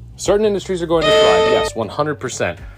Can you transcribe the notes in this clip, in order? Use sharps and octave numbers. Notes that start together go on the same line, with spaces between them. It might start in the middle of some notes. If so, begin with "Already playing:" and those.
A4 D#5